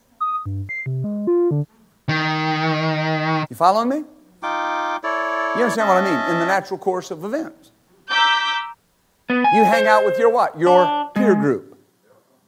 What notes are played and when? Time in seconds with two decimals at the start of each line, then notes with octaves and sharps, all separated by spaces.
0.20 D#6
0.46 G2
0.69 C7
0.86 C3
1.04 G#3
1.27 F4
1.51 D3
2.09 D#3
4.43 D#4 F4 G5 D6
5.04 E4 A4 C#5 D5
5.79 C#4 D#5 E5 A5
8.11 A#5 D6 E6 G6 B6
9.30 B3
9.44 G#5
9.73 C5
10.67 D4
11.16 G#3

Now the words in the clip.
You following me? You understand what I mean? In the natural course of events. You hang out with your what? Your peer group.